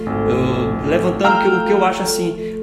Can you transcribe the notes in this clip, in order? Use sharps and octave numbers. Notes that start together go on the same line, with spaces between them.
G#1
F5 G5 A#5 E6 F6